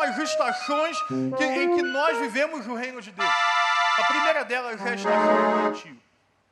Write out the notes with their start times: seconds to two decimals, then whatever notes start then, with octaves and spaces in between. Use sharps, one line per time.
0.01 F#5
0.19 D#5
0.47 F#5
0.61 D#6
1.10 C3
1.32 C4
1.56 F4
1.83 F#6
2.08 A#4
3.19 F5 A5 B5 D6 E6
4.78 G3
5.03 F#3 G#3 A3 D#4 G#4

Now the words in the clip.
as estações que, em que nós vivemos o reino de Deus. A primeira delas é a estação do plantio.